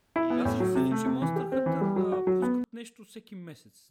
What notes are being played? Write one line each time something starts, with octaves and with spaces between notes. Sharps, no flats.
E4
B3
A2
F#3
C3
A3
C3
E3
G4
C4
E3
G3
F#3
F#4
F#3
B3